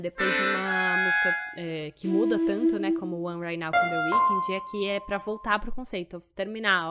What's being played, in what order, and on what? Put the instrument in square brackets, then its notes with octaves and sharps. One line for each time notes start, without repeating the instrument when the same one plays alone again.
[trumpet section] C4 D4 A4 B4 C5
F5 F#5 G#5
[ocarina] E4
[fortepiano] F5
C6